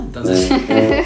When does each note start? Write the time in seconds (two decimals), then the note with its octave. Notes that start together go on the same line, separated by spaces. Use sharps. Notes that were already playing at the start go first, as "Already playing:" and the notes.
0.24 F#2
0.68 A2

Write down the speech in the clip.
Entonces